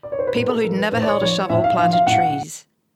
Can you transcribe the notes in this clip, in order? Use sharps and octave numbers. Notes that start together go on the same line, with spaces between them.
D5
C#5
C5
B4
A2 A#4
A4
F3 A#4
B4
A2 C5
D5
C#5
F3 C#5
A2 E5
F5
F3 F5
F5
A2 F#5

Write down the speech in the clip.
People who'd never held a shovel planted trees.